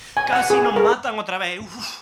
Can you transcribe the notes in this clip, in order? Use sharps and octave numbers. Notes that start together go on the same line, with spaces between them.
G#5
F#5
G#4
A#4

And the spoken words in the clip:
casi nos matan otra vez.